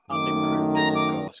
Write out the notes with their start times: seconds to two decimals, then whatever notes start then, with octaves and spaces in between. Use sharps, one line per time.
0.11 F#2 D#3 A3 D#4 D6
0.74 A#5
0.95 D6